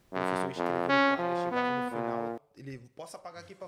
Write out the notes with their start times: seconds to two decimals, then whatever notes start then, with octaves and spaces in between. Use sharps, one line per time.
0.13 F#2
0.56 F2
0.89 C#4
1.18 F3
1.52 B3
1.92 A#2